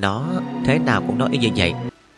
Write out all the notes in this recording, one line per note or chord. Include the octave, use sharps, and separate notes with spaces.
C#3 F3 B3 A#5
C#3 F3 B3
B5
B2 F#3 A#3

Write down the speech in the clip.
nó thế nào cũng nói y như vậy.